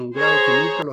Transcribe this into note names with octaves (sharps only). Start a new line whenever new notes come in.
G#4 C5 C#5 A#5